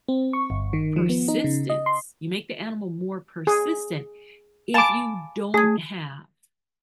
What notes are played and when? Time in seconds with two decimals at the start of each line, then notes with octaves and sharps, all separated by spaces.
0.08 C4
0.33 C#6
0.50 G1
0.73 D#3
0.96 F3
1.09 B3
1.28 D#4
1.44 C#3
1.70 D#5
1.86 C6
3.47 G#4
4.74 F5 G#5 A5 B5 D6
5.54 A3 G#4 G#6